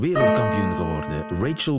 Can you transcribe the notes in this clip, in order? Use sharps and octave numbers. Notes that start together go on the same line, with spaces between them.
A3 D#5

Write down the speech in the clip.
wereldkampioen geworden. Rachel